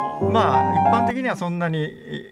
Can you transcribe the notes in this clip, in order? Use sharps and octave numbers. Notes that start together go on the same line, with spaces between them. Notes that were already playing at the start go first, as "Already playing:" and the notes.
Already playing: G#5 C6
G2 G3
G5 A#5
G5
F5 G#5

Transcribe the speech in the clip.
まあ、一般的にはそんなに、